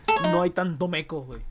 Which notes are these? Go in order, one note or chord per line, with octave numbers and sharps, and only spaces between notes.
A4
C#5
D#4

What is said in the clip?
no hay tanto meco, güey.